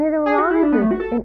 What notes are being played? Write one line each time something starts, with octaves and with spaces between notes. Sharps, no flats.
G#4
F#4
E4
D4
B3
A3
F#4
A4